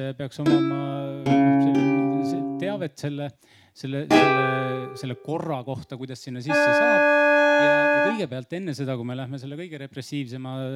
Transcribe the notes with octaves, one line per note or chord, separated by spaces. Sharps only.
E4
C#3
G4
G4 G#4 B4 E5
D4 G#5